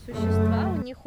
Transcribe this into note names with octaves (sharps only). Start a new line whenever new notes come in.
F#1 F#2 A3